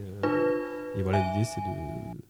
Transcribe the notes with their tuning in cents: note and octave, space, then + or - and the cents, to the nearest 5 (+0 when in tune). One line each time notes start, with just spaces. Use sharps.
D4 +30 F4 +15 B4 +0
E5 +0 G#5 +0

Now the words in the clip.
euh, et voilà, l'idée, c'est de.